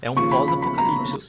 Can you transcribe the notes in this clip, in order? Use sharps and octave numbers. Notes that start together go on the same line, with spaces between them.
D#2 C#3 F3 C#6
B5
B5
B5
A#5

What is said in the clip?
É um pós-apocalipse.